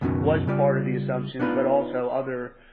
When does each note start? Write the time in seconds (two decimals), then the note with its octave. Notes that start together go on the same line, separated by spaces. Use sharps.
0.01 C#2 F#2 B2 D#3 C#4 F#4
0.47 C#3 G3 F4 D5
1.39 B3 D4 D#4 F4 B4